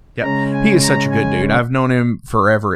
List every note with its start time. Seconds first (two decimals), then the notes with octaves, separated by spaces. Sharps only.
0.22 C#3 G#3 C#4 A#5
0.52 G#5
0.82 A#5
1.10 G#5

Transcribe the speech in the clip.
Yep, he is such a good dude. I've known him forever.